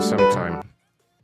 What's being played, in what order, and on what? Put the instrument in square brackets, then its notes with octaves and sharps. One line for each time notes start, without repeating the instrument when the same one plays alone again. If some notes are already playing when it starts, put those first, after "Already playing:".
Already playing: [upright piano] G3 D4 F#4 A4
[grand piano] B4